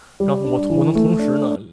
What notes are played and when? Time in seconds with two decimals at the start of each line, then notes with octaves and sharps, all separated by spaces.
0.20 G3
0.44 D4
0.70 E3
0.95 A3
1.19 D4